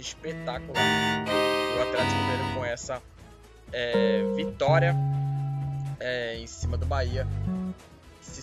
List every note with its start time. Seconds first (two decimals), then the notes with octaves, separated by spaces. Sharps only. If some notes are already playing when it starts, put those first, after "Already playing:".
0.22 E3
0.74 A2 D#3 G4 F#5 A#5 A6
1.25 D#4 G4 C5 D#5
1.95 G2 C#3 B3 E4 A#5
3.93 G3 A#4 C5
4.66 C#3 G5
6.63 E1
7.12 G1
7.47 F#3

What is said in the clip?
espetacular. E o Atlético Mineiro com essa é, vitória é, em cima do Bahia se